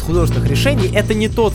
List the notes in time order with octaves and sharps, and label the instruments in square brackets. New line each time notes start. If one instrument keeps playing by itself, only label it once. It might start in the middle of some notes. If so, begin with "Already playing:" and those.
[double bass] A#1